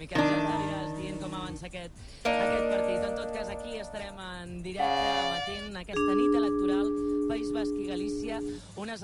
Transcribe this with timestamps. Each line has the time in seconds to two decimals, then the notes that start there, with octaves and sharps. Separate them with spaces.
0.15 D#3 D4
2.25 A#3 D4 D#4
4.79 C#3 D5 F5 F#5
5.93 D4 G#4